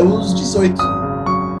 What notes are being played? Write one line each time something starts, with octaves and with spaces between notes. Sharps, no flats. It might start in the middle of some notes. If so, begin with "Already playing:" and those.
Already playing: G#1 F#2 F#3
C#3
F#3
F#2
G#1 D#6
C#3
F#3 C#6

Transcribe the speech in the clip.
os 18.